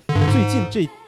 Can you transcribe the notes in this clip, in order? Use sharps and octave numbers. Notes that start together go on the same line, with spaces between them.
D3
G2
D3
G#2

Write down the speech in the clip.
最近这